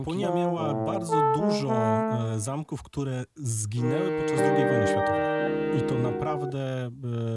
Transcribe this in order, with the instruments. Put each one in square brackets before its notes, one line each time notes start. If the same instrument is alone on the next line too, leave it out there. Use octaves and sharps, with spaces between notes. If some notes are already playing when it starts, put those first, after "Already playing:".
[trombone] F3
A2
A4
G#3
A3
[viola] D#3
[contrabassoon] G2 [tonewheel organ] D5 G5 A#5
[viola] D#3
[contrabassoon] C#2
[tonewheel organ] F#4